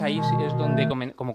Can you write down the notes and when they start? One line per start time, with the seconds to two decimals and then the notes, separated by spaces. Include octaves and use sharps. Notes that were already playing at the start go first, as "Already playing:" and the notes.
Already playing: G#3
0.13 B2 D#3
0.36 B2
0.59 D#3 A3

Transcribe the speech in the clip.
ahí es donde, como